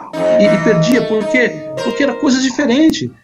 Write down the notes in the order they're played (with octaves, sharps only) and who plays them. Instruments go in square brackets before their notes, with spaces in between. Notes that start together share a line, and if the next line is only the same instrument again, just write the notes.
[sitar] F2 D#4
E3 D#4
A3
D#4
A#4 C5